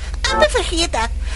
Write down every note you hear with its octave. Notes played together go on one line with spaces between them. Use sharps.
A#2 F#3 A4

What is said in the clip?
Amper vergeet ek.